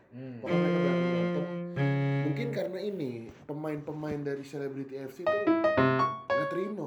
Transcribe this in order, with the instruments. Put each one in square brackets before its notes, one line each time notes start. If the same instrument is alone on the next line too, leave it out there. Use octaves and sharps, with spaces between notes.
[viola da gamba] F3
C#3
[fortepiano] D#5
E4
D#5
C3
C#6
C#5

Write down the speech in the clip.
Hmm. Pokoknya mereka berantem berantem. Mungkin karena ini pemain-pemain dari Celebrity FC itu nggak terima